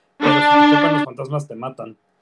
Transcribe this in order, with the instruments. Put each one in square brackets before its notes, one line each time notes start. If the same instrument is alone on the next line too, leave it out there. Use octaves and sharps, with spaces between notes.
[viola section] D4